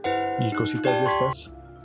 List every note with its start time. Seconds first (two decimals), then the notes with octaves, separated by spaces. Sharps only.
0.04 E4 B4 C5 F#5
0.52 D#4 F#6
0.85 G4 D5 G5 A5
1.06 C6 C#6 G#6 B6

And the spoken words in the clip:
y cositas de estas,